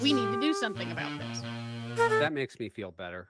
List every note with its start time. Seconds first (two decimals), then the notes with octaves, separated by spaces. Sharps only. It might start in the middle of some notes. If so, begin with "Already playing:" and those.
Already playing: A2
0.08 G4
0.75 A#2
0.98 D3
1.20 A#2
1.43 A#2
1.97 A#4
2.09 A4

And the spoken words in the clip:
We need to do something about this." That makes me feel better.